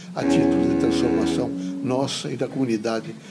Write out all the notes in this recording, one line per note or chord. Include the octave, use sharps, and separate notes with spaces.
E2 C#4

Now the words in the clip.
a título de transformação nossa e da comunidade